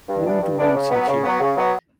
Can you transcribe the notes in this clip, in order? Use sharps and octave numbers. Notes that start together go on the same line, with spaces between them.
G2
E3 B3 D4
G2
E3 B3 D4
C#3
F#3 B3
C#3
F#3 B3
C#3
F#3 B3